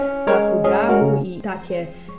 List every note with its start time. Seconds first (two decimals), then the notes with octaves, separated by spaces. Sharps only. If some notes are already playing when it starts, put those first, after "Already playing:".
Already playing: C#4
0.27 G#3 A#4 C#5
0.64 C#4 G#4
0.89 F#4 A#4
1.01 C#3